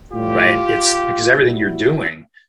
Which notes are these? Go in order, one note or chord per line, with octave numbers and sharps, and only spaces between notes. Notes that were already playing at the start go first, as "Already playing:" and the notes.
A2 E3 G3 F4 G4
A#2 G3 E4 F#4